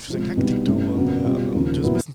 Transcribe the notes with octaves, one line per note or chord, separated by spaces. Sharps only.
C3 F3 G#3
C2 B2 G3 B3 D#4
A1 G2 E3 A3 C#4
F2 C#3 F#3 B3
B2 G3 C4 F4
D#2 C#3 F3
A#2 F#3 B3 E4